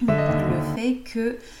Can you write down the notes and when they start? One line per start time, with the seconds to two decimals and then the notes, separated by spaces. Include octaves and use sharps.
0.08 D3 E5
0.18 D#5
0.27 D#2 E5
0.49 D#2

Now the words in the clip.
le fait que